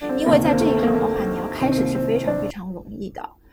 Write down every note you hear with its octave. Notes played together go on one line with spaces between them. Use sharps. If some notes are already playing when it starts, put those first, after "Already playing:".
Already playing: G2 D3 F3 D4
C4
D2 C3 D#3 A#3
C4
A#3
A3
A3
A#3
A#3
C2 C3 D#3 C4
C4
A#3
C4
D4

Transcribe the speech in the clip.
因为在这一行的话，你要开始是非常非常容易的，